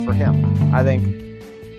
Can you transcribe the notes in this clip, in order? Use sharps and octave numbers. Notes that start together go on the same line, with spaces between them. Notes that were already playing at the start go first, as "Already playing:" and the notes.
Already playing: A#3
G2
D3 A3
G2
D3 A3
G2